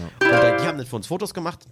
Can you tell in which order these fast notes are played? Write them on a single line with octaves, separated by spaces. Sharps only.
G4 E4 D5 F5 C5